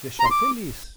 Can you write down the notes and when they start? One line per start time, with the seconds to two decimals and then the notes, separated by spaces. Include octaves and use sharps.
0.20 A#5
0.25 C6
0.31 D6